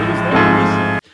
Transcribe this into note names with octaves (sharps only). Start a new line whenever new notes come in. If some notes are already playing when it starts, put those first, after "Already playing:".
Already playing: A1 A2 F3 G#3
G#2 F3 A3 C4